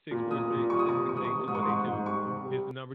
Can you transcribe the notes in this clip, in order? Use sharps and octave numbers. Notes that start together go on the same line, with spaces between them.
A#2
A#2 D#6
A#2
G3 C#6
D#6
C3 C#6
C3 C#6
D#6
C#6
C3
G#2 D#6
C#6
C6
G#2 C#6
G#2
G3 C#6
C3
G3